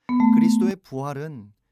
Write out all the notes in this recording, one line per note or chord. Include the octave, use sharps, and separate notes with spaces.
B3
A3